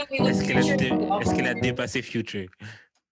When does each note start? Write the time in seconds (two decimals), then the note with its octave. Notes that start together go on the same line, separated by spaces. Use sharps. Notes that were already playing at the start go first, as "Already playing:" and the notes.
0.19 D3 G3 B3 D#4
0.55 D3 G3 B3 D#4
0.90 F#3 A#3 D#4 F#4
1.26 F#3 A#3 D#4 F#4
1.61 B2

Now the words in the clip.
Est-ce qu'il a, a, dépassé Future?